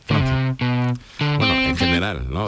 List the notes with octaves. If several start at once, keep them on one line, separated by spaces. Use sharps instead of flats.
D3
C3
B2
D3
C4
C4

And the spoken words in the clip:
Francia. Bueno, en general, ¿no?